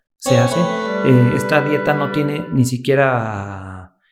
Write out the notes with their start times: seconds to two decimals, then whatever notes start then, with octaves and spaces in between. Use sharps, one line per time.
0.26 C4 C#4 B4 C#5
0.51 A3 B4
0.86 G3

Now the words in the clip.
se hace. Eh, esta dieta no tiene ni siquiera